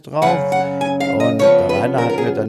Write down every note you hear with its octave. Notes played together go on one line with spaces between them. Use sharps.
F#2 C#3 F#5
F#5
G#5
F5
D#5
C#3 F3 B3 C#5
B4
A#4
A#4
G#4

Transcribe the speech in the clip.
drauf. Und der Rainer hat mir dann